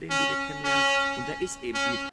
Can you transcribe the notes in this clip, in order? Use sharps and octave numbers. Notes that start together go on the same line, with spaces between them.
C#4
C#4
C#4